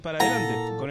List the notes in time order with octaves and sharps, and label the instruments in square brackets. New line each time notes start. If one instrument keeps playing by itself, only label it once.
[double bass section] A#2 [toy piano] E4 F5 F#5 [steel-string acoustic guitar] A4 [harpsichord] A#5